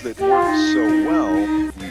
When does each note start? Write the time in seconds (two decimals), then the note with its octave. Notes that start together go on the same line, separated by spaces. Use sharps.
0.19 G4
0.31 F4
0.42 F4
0.46 D#4